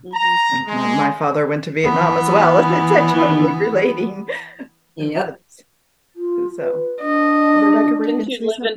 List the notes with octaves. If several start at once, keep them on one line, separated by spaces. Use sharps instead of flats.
A#5
G#3
E3 B3
F4
B4
D4 D#5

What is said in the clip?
Mm-hmm. My, my father went to Vietnam as well. It's totally mm. relating. Yep. So, Rebecca, didn't you live something?